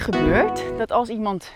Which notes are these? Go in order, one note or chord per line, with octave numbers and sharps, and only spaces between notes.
G#1 B3 E4 F#4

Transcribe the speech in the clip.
gebeurt, dat als iemand